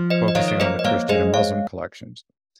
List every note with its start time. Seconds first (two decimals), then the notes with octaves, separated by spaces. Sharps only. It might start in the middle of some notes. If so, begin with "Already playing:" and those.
Already playing: F3
0.10 C5 D#5
0.28 D#5
0.35 D#3 C#5 F5
0.48 C#5
0.60 A#3 C5 D#5
0.79 D#5
0.84 A#3 C#5 F5
1.09 G#3 C5 D#5
1.34 C#5 F5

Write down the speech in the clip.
focusing on the Christian and Muslim collections.